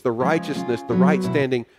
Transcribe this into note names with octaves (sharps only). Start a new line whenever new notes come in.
C#3 F3 G#3
C#3 F4
F#3 B3
B2 E4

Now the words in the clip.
the righteousness, the right standing